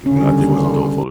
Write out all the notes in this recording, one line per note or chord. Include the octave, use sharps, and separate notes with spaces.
C#4
C#3
D3
G3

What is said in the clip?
to me. I think it was a dope don't photo